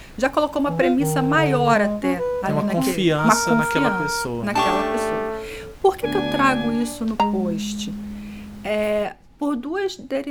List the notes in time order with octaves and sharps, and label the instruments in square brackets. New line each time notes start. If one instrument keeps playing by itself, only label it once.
[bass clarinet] E3
F4
D#3
D3
G#3
C#4
B4
G#3
C4
[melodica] A#4
[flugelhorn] A3 [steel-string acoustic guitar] C#4 A4 [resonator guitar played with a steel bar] D4 G4 [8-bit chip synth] A5 C#6
[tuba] D2 [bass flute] B3 [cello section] D4 [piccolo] G#5
[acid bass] G#3 [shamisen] A#5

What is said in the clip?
já colocou uma premissa maior até ali uma, naquele, confiança uma confiança naquela pessoa. Né? Naquela né? pessoa. Por que, que eu trago isso no post? É, por, duas